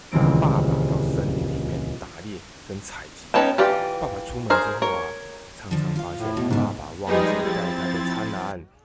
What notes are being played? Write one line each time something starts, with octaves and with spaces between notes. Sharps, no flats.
D#1 C#2 E3 C4 D7
B3 C#4 D#4 C#5 G5 A5
E3 F4 G4 D5
G#4 A#4 C5
A#4 C#5
D3 F3
F4 F5
A2
B2
G#2 C#3 A3
F3 G3 G#3 D#4 G#4 B4
F3 C4 E4 A6